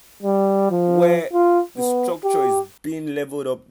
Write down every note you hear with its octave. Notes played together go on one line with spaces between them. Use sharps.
G3
F3
F4
B3
G4